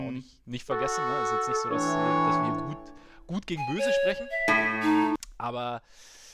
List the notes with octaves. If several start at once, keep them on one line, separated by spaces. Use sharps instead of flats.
F#4 A4
A2 E3 D4 C#5
G#5
C#5
E5
A2
D#4